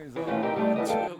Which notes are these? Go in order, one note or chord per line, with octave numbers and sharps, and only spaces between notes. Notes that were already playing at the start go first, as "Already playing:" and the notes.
E3
A#2 E3 A3 C4 C#4 F4
C4 D#4 G4 A#4 G5
G3 A3 D5
E3 B3 D#5
A4 F5 G5